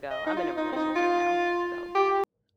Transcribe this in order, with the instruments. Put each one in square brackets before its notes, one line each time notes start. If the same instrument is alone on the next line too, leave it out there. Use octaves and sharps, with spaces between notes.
[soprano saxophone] D#5
D#4
F4
D#4
C4
D#4
F4
G4